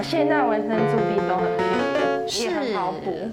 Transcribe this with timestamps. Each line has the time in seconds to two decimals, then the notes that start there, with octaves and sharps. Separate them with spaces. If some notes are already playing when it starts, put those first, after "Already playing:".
Already playing: C#3
0.17 D4 G#4 D5 F5
0.73 F3
0.78 D3 G#4 B4 F5
0.98 F3
1.18 F3
1.38 F3 F4 A4 F5
1.59 F#3
1.73 B3
1.79 C#4
1.95 D4
1.99 C#4 F#4 A4 F5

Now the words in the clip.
现在维生素 D 都很便宜，也很好补。